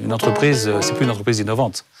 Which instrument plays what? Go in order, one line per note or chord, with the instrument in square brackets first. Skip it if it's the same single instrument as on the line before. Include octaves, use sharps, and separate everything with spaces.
[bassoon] A3
[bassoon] G#3 [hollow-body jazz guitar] A3 A4
[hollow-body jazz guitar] A3 A4
[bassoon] E3
[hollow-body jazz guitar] D#3 D#4 [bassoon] F#3
[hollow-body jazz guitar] A3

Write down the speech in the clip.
Une entreprise, euh, c'est plus une entreprise innovante.